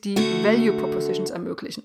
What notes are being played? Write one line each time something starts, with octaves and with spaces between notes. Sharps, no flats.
D3 A3 F#4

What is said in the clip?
die Value Propositions ermöglichen